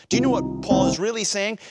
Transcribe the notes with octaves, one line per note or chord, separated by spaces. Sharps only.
C2 C3 D#3 F4
D#4
C2 C3 D#3 C4